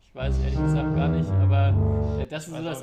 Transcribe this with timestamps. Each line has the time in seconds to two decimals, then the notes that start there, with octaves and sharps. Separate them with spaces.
0.20 C2
0.55 D#3
0.92 E2
1.26 G2
1.68 D2